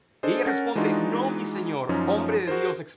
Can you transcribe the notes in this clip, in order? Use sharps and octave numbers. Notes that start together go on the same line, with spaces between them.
D4 G#4 A4 C5 D#5
C#4 A#4 F#5 A6 A#6
E3 G#3 D4 D#4 F4 F#4
F#2 F3 F#3 C#4 D#4
F#4 G#4 A#4 C5